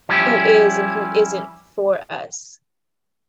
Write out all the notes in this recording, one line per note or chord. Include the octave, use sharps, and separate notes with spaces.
F3 G3 C#4 E4 G4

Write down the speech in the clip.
who is and who isn't for us.